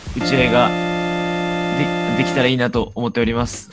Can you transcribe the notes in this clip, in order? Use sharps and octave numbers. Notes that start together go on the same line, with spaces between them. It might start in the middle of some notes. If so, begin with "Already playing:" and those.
F3 D4 D#5 F5 A5